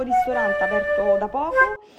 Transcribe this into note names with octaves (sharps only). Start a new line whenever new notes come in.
F#5
D5
C5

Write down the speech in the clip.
ristorante aperto da poco.